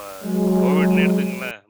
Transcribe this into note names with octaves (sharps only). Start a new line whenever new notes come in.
F#3 G#3